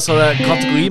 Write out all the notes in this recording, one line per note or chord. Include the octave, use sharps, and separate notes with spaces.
A#2
B2
C3
C#3
D3 C4
C4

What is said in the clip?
so eine Kategorie